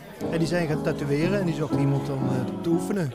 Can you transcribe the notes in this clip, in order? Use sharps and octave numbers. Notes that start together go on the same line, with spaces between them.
D#2 D#3 G#3 C#4
D#2 D#3 G#3 C#4
C#2 C#3 G#3 C#4 E4
C#2 C#3 G#3 C#4 E4
G#2 F#3 C#4 E4
F#3 C#4 E4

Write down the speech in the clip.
En die zijn gaan tatoeëren en die zochten iemand om eh, te oefenen.